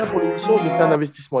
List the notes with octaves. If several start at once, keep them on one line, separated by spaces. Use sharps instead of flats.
F3 G#4
A#4 C5
F#3 G#3 G#4 C5
E3 C#4 F4 F#4 A#4 F5
F#3 A3